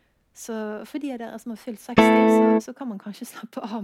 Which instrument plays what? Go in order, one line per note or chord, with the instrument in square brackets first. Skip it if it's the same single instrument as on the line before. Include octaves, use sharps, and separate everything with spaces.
[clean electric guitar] A3 B3 E4 A4